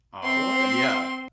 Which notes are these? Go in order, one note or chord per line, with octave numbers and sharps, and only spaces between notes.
C4 C6